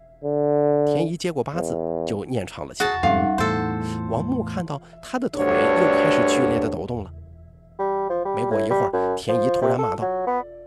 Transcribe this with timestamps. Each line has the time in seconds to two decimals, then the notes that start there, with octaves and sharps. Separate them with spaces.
0.24 D3
1.54 E2
2.80 F#4 G#4 A5
3.03 F2 G#2 C3 G3 D#4 F5 F#5
3.38 E2 A2 A4 C5 C6
5.35 D2 G2 D3 D4 C#5
7.79 G3
8.09 F3
8.25 G3
8.51 A2
8.70 G3
8.93 F#2
9.29 F3
9.61 C3
9.78 A4
10.02 F#3
10.27 B3